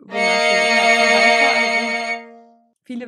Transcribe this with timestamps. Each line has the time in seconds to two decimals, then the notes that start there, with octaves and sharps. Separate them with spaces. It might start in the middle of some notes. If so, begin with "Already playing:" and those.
0.13 A#3 D#5 F5 C#7